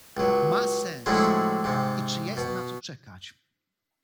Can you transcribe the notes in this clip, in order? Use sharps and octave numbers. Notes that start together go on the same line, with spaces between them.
C#2 F#3
A2 D3 F3 F#3 G#3 E4
G#2 C3
B2